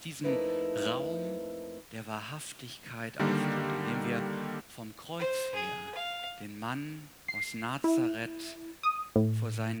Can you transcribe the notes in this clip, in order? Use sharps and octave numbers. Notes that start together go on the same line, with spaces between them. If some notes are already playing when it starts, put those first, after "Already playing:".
F2 A3 A#3 D#4 E4 B4
D3 D#3 G3 A#3
C5
G#4
F5
C7
E4
D#6
A2